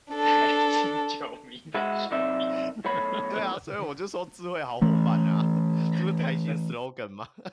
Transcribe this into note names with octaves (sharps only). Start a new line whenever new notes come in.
D4 A4
G#3 E4 F#4
F#2 C3 C4 D#4 D5 E5
B1 A2 C#5 B5
E3 A3 C#4